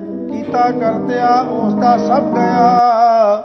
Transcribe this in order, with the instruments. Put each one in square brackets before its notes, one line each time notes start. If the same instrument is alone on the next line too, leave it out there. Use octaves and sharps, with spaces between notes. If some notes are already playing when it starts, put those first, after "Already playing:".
Already playing: [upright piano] G3 E4 G#4
B3
D4
D#3
B3
G3
D4
D#3
B3
G#3
D#4
D#3
A#3
F#3
B3